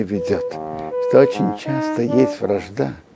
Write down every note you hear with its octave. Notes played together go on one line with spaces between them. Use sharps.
B4
D#2
B4
G#2
D#4
D4
G#2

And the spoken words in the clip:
ведет. Что очень часто есть вражда